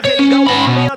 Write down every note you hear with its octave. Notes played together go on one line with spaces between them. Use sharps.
C#5
C#4
G#2 B5
B2